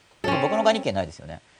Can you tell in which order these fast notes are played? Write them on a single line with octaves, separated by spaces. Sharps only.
A4 C#4 C4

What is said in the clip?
ちょっと僕の側に意見ないですよね。